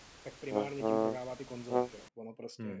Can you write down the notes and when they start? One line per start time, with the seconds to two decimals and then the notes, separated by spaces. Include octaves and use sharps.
0.51 G#2
0.81 A2
1.71 B2